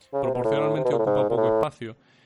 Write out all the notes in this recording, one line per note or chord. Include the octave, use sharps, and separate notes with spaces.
C#3
C3
B2
A2
C3
B2
A#2
A2
G#2
A#2
A2